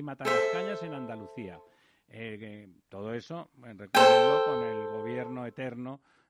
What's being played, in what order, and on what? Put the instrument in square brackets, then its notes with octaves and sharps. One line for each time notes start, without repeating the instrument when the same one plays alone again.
[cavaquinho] A4 C5 E5
A4 C5 G5